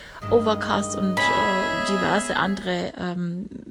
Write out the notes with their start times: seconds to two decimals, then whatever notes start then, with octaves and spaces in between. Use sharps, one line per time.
0.22 G2 D#3 G#3 D#5
1.17 B3 C#4 G#4 C#5 E5 B5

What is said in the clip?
Overcast und äh, diverse andere ähm,